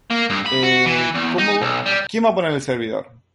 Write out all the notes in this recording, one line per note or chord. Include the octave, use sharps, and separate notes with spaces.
A#3
G2
B5
F#4
E3
E2
D#4
B1
G3